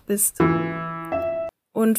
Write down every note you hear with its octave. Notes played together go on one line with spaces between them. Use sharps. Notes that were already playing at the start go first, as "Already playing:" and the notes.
E3
E5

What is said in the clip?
bist. Und